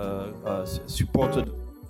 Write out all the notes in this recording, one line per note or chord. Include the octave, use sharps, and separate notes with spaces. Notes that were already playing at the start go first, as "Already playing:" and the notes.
Already playing: F2 C3 G3 A#3
C#5
C3 D#3 G#3 C#5